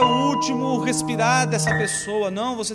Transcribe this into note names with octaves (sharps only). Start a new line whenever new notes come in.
D#3 B5 F7
A6 A#6